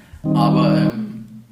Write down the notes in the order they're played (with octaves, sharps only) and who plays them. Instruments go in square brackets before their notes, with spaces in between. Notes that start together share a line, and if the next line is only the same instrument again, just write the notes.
[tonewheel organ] D#3 G3 C4 D#4